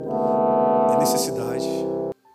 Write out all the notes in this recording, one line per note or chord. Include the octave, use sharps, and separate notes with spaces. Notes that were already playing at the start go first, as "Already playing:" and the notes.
Already playing: C#2 C3 D#3
A3 B3
C2 C3 E3